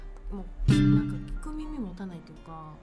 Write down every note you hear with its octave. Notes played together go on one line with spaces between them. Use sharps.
C3 G3 D4